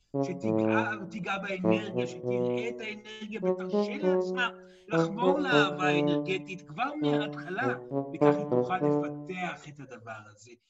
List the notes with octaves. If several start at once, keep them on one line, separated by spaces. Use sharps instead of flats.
C#3
A2
A2
B2
B2
F#3
G#3
F#3
E3
F#3
D3
D3
D3
B2
C#3
D3
B2
D3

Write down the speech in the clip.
שתיגע באנרגיה, שתראה את האנרגיה ותרשה לעצמה לחבור לאהבה האנרגטית כבר מההתחלה, וכך היא תוכל לפתח את הדבר הזה.